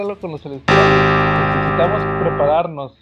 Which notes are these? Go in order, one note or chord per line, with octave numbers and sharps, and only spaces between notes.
G#1 G4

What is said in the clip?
algo con los celestiales. Necesitamos prepararnos.